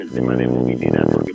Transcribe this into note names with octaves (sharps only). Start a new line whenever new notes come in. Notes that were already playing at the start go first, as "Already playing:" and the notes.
B1
D#1